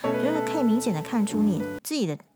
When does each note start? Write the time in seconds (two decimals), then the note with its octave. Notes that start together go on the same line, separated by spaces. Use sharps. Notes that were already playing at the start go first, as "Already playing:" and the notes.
0.04 B2 A3 C#4 A4 C#5
0.14 B4
0.25 B4
0.35 A4
1.29 G2 D3 F#3 A3
1.60 B4